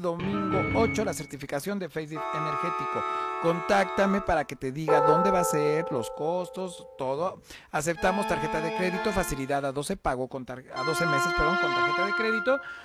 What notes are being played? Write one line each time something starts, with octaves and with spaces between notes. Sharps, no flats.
A2 D3
D#4 E6
G#2 C#3 E3 A4 C#7
C2 F2 C#4
C#3
E4 F#4 A4 D#6
A4 B4 C5 G5 A5 E6
A3 G#5
G#5
F4
F4 F5 C6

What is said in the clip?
domingo 8 la certificación de FaceIF energético. Contáctame para que te diga dónde va a ser, los costos, todo. Aceptamos tarjeta de crédito, facilidad a 12 pago con a 12 meses, perdón, con tarjeta de crédito